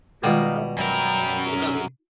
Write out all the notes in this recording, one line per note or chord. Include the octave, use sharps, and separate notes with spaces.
B2 D#3 G3 G#3 D#4 F4 F5
F#2 A#4 G5 B5